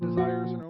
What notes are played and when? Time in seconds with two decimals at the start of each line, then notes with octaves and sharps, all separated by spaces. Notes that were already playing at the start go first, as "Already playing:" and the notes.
Already playing: A#2 F3
0.17 F#4